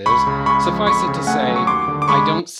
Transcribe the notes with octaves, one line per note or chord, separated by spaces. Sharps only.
C#2 B5 C#6
C#3
G#3 B5 C#6
F3
F2 B5 C#6
C#3
A3 F#5 G#5
F#3
C#6
D#2 C6 D6
D3
D6
G#3 B5 C#6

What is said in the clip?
is. Suffice it to say, I don't